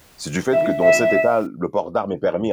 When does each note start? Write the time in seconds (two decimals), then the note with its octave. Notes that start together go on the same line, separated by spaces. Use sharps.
0.53 E5
0.82 E5